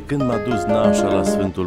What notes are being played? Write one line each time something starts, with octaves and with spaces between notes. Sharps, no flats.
D#5
G#4
F4
D4
G#3
F4
G2
G#3